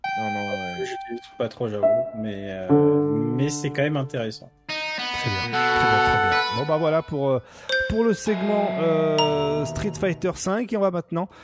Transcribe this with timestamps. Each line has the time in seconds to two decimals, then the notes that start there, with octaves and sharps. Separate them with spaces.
0.05 G5
1.83 E5
2.69 D3
4.70 D#4
4.99 B3
5.53 B2 A4 F#5
6.32 B4
7.69 C5 G6
8.27 F#3 D#5 E5 G#5
9.19 D#2 B2 A#5